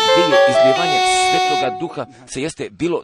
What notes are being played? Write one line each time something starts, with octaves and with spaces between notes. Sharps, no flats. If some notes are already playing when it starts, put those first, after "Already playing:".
Already playing: A4
C5
G4 C#5
E5
F#4